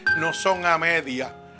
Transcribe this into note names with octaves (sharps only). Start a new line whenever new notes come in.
G6